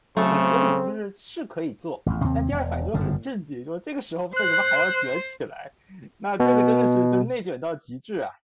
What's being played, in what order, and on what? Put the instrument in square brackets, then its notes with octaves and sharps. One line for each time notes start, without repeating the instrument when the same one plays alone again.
[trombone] C#3 [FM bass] F#3 [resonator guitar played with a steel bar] A3 [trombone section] C4
[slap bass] A1 E2
D#2 C3 C4
E1
G1 F#2 A2 C#3
[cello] C5 [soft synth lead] F#6
[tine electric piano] B2